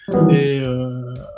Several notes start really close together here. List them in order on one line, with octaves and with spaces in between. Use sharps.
G3 F#3 B3 D#3 E3